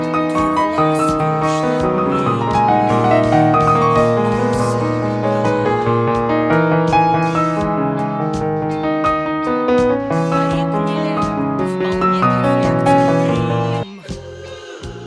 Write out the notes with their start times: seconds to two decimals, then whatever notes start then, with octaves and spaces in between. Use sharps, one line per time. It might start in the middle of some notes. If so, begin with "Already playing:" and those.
Already playing: E3 B3 D#4
0.14 D#4 D#6
0.35 D#4 C#6
0.57 D#4 B5
0.78 D#3 D#6
0.99 D#3 E6
1.20 D#3
1.41 D#4 C#6
1.63 B3
1.83 F#3 D#6
1.98 D#6
2.05 C#3
2.12 E6
2.26 A#2 D#6
2.41 A#5
2.47 G#3
2.54 G#5
2.68 D#4 F#5
2.90 A#2
3.04 F#5
3.11 D#4 E5
3.32 D#3 F#5
3.54 D#3 D#6
3.67 D#6
3.75 A#3
3.82 C#6
3.95 A#2 D#5
4.17 G#3
4.39 B3
4.59 A#2
4.81 D#4
5.02 G#3
5.23 G#3 C#5
5.44 D#4 B4
5.65 A#2 G#4
5.86 A#2
6.07 A#2
6.29 D#4
6.50 E3 A#4
6.71 E3
6.92 E3 G#5
7.14 E3
7.35 D#4 E6
7.57 G#3
7.77 C#3
7.98 G#3
8.20 D#3
8.41 D#3
8.62 D#3
8.83 D#4
9.04 D#4 D#6
9.26 D#4
9.47 B3
9.68 B3
9.90 C#4
10.10 E3
10.32 C#4 E6
10.53 E3
10.74 G#3
10.96 D#4
11.17 G#3 D#6
11.37 C#3
11.59 F#3
11.80 F#3
12.01 F#3 E6
12.22 B2 D#6
12.44 C#4
12.65 E3
12.86 C#4 G#5
13.08 E3
13.29 A#2
13.50 A#2